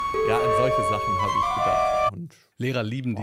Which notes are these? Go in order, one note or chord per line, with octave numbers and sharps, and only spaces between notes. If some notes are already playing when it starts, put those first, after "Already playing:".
Already playing: C#6
G4 A4
C#5 D#5
B5
C6
C#6
F5 D6
F#5
D#5 F5
D5 E5
D5
D#5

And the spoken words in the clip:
ja, an solche Sachen habe ich gedacht. Und Lehrer lieben oh.